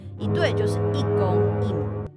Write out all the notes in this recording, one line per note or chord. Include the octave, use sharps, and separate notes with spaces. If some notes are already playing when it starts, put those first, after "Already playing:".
E2 G#2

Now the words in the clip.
一对就是一公一母。